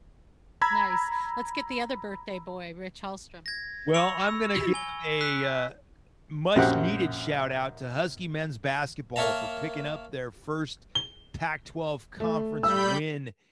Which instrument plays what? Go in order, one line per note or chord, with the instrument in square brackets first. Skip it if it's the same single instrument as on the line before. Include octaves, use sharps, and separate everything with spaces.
[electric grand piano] A#5 B5 E6 G#6
[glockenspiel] G#6 A#6
B5 C#6 E6 A#6 C#7 F7
E6
G#5 G7
E6 F#6 B6
[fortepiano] A#1 F#2 C4 F#4 G4 F#5
[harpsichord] A#3 A#4 C#5 E5 A5 A#5
[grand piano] G7
A3
[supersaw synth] G3 B5 G6 [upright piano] E6